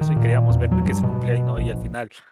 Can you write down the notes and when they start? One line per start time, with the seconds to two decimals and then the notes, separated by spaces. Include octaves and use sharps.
0.01 D#3
0.16 A#2
0.50 E2
0.71 F#3
0.85 G2
1.03 B2
1.57 A#1